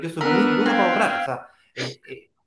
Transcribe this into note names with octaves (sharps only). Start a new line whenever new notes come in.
B3 D4 A#4 E6 B6
C4 F5 G5 F#6 G#6